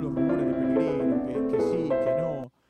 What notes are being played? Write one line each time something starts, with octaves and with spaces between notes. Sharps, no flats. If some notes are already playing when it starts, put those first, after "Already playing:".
Already playing: D2 C3 E3
C4 E4
D4 F4
C4 E4
C4 E4
C4 E4
A4 C5
G#4 B4
C4 E4
B3 D4
A3 C4
A4
C2 B2 G#4 B4
C5 E5
C5 E5